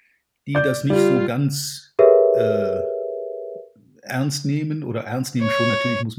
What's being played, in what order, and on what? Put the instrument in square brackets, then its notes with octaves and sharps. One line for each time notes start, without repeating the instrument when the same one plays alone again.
[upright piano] D5 G6
[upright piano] G3 [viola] F4
[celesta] G4 G#4 A#4 B4 C#5 E5
[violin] C#5